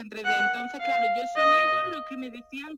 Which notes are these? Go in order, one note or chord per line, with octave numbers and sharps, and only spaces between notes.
F#5
F5
D#5